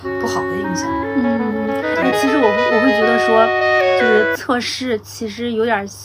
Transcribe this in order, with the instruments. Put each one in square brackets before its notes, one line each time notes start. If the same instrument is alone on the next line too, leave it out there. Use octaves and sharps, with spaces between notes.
[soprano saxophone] C#4 [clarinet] F#4
[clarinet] D#4
E4
A4
[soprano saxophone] C#4
B3
C#4
C#4
[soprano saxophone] D#4 [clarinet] B4
[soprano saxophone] E4
[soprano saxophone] F#4 [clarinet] D#5
[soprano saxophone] G#4
[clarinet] D#5
[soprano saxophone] A4
B4
B4
A4
G#4
F#4
[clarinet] D#5
C#5
B4
[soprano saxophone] E4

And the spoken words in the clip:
不好的印象。嗯，哎，其实我我会觉得说。就是测试，其实有点